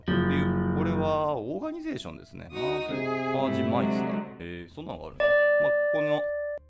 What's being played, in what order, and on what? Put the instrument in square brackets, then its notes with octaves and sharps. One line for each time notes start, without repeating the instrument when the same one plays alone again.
[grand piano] F#1 [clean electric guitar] F3
[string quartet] D#4 F#4 D#6
[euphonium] C3 [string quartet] G#4
[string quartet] G2 A3 E4
D3 F#3 G#3
[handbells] D5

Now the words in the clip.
っていう、これはオーガニゼーションですね。マーブ・パージマイスター。えー、そんなのがあるんですね。まあ、ここの、